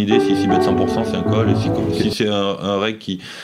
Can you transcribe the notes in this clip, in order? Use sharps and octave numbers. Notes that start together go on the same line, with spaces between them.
D3 G4 G5
G2
A3 F#4 F#5
E2
A3
A3
A2
A1
E3
F#1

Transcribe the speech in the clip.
idée. S'il s'y bête 100%, c'est un call. Et si, si c'est un, un règle qui,